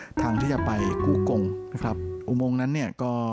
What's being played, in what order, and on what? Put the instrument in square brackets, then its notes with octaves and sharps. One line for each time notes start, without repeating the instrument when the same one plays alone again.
[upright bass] E2 [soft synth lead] D#4
[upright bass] E2 [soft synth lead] C#4
[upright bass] F2 [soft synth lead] E4
[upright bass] F#2 [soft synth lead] F4
[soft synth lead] G4
[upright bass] G2 [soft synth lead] F#4
[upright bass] F2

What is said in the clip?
ทางที่จะไปกู้กงนะครับอุโมงค์นั้นเนี่ยก็